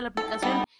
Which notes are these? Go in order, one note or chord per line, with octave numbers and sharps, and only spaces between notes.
A4
G3 B3 D#4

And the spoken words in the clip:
la aplicación.